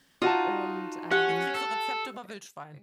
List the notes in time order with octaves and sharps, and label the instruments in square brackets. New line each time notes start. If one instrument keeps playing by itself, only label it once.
[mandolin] D#4 [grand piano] F4 F#4 A5
[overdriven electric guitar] C#4 [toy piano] G4 [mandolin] F#5
[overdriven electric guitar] A4